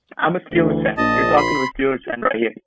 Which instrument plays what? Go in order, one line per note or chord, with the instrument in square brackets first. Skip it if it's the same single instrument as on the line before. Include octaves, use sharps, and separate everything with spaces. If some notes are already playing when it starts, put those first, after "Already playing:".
[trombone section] D2 E3
[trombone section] A#1 [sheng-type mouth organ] D#5 A5
[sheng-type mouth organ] B5 C6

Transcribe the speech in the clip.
I'm a Steelers fan. You're talking to a Steelers fan right here.